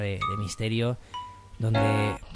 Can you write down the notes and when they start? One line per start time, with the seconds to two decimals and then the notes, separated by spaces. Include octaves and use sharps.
0.21 D6 D#6 C#7
1.14 B5
1.75 F#3 B3 C#4 C#5 E5 F5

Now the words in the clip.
de, Misterio, donde